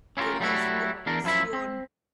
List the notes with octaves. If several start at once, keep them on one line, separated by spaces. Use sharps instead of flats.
C#4 E4 F4 G4 A#4
F#3 G3 A3 B3 E4 F#4
E2 D4 A#4
F#2 F3 E4 E5 B5
C4